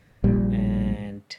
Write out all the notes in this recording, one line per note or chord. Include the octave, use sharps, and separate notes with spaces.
A#1 A#2 G3